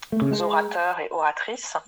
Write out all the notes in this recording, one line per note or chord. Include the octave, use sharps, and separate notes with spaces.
A3
C#3
G#3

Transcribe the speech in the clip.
orateurs et oratrices.